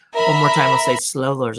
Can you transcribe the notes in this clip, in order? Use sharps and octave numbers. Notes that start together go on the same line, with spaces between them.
A#4 E5 B5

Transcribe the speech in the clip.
One more time, I'll say slowlers.